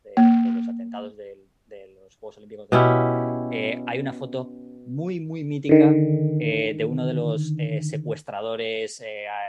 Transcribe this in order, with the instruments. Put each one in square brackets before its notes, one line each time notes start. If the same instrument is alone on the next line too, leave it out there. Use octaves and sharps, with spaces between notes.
[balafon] A#3
[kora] B2 C#4 E4 G4
[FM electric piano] D3 D#3